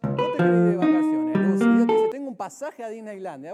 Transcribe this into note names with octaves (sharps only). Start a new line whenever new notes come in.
C#2
B4
F3
D#4
G3
A#3
A4